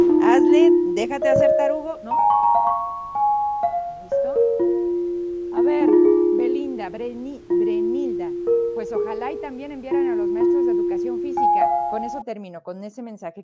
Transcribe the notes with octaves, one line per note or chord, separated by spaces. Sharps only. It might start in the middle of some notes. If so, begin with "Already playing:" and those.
Already playing: F4
D#4
F4
D#4
F4
F4
D#5
C#5
D#5
A#5
G#5
C#6
A#5
F5
C#6
G#5
F5
C#5
A#4
F4
F4
D#4
G#4
F4
G#4
F4
A#4
G#4
F4
F4
G#5
F5